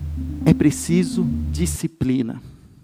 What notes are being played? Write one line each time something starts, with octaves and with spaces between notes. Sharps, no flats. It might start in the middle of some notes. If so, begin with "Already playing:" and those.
Already playing: D#2 D3
C4
D4
C4
A#3
C4
A#3
D3
D#2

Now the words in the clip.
é preciso disciplina,